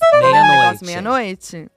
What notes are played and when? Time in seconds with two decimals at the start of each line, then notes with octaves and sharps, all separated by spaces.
0.02 E5
0.12 D5
0.22 C5
0.33 A5
0.43 G#5